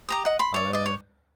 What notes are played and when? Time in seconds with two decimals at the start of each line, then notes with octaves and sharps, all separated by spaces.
0.09 G4 A#5 D#6
0.25 D#5 F#5
0.39 B5 C6
0.54 C#5 D5
0.73 D5 D#5
0.86 C#5